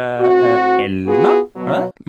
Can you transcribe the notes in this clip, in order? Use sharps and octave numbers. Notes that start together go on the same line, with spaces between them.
A2 C4 F#4
B3 F4 F#4 G#4
B2 F#3